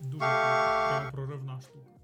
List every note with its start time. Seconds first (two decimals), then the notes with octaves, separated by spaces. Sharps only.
0.21 A3 G4 F5 C#6